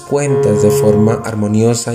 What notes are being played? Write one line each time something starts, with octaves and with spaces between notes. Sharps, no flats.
C#3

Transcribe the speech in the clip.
cuentas de forma armoniosa